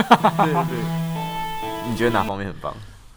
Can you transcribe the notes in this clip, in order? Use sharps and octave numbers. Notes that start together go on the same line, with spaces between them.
E3
E3
A4
E4
A3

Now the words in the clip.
对对对，你觉得哪方面很棒？